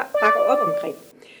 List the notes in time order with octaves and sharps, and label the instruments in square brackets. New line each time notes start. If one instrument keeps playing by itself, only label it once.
[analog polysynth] D5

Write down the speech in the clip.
bakke op omkring.